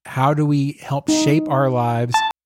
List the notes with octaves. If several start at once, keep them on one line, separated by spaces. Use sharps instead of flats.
D#4
A5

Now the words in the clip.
How do we help shape our lives